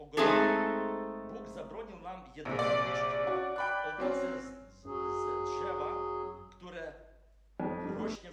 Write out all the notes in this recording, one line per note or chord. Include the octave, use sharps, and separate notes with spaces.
G#3 A3 C4 D#4 G#4 A4
A#1 C3
D5
C#4 F#4
G5 B5 F#6
F#3 C4 C#4
F#2 F#3 G#4
F2
G2
A3